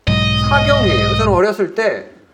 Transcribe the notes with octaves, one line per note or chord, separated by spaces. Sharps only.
B1 G#2 F#3 D#5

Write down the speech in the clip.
사경이에요. 저는 어렸을 때